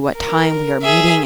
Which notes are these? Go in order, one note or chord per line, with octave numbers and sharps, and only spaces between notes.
A#4
G#4 E5